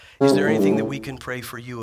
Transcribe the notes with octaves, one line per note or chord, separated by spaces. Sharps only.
C#3
G2
A2
G2
A2